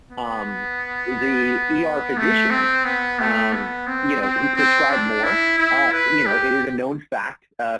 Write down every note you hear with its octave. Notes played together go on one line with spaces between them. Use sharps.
B3
A3
C4
B3
A3
B3
C4
C4
C4
D4
E4
E4
B4
G4